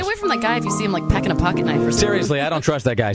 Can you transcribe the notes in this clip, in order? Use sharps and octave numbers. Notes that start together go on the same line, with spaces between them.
A#3 D#6
D#3 D6
G3 C6
D#3
C3
D#3
A#2
A#2
G#3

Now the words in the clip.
us. Stay away from that guy if you see him like packing a pocket knife or something. Seriously, I don't trust that guy.